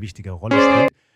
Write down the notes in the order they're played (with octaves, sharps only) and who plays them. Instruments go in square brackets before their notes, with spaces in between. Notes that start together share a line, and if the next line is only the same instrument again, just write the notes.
[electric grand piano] C#4 [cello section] G#4 C5 D5